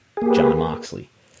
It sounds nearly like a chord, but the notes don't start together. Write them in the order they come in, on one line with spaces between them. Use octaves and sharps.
G#4 A#3 G4 B4